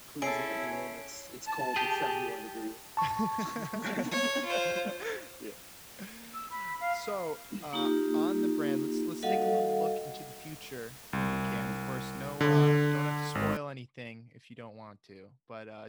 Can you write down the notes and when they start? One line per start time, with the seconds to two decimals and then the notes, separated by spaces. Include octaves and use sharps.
0.22 C#4 E4 G#4 A4 C7 D7
1.46 A5
1.76 G4 G#4
2.97 A5 C#6
4.11 C#5
4.45 F4 C5
6.34 E6
6.50 B5
6.81 F5
7.73 A#3 D#4 F4 G4
9.23 G3 F#4 A4 D#5 F5 F#5
11.13 C2
12.41 D3
13.35 G#1